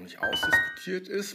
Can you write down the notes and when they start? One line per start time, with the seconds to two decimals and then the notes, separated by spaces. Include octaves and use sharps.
0.23 G6
0.33 F#7
0.43 F#6
0.53 A#6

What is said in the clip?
nicht ausdiskutiert ist.